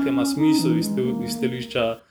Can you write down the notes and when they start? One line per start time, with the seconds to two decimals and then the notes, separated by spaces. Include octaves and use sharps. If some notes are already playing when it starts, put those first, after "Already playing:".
Already playing: C#4
0.37 D#4
0.59 E3
0.81 G#3
1.03 A#3